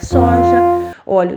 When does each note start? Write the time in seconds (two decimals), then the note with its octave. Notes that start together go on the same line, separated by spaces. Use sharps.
0.12 F2 F4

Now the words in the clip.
soja, óleo